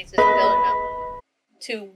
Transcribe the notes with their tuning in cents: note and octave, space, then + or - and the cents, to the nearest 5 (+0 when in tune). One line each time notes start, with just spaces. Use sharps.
B4 +0 D#5 +30